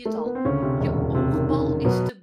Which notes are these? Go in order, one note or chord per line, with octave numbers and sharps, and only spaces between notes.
A3
A#3
B3
C4
D2 C#3 C#4
C3
E1
E1
C3
D#3
D#3
D#3
B2 F#3 B3